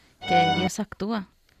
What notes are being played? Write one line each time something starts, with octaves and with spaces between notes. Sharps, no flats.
F#2 D#3 G3 F#5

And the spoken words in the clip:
que Dios actúa